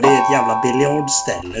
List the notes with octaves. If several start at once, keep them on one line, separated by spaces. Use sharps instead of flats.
G5 A5 B5 C#6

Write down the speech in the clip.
Det är ett jävla biljardställe.